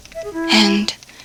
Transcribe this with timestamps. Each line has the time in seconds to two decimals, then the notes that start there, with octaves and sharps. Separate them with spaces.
0.15 E5
0.24 G#4
0.33 E4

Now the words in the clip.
And